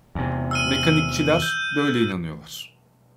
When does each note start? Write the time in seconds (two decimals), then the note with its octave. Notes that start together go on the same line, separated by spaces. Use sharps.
0.15 E2 C3
0.51 E6 F6 D#7
1.42 G6